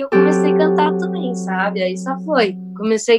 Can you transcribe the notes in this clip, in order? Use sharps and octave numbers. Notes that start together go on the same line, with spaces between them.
F#3 C4 G4 A4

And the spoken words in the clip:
eu comecei a cantar também, sabe? Aí só foi. Comecei